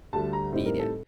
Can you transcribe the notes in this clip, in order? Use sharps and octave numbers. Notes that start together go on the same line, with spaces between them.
D2 D3 G3 A5
A#5
A2 G3 C4 D#4
A#4
A4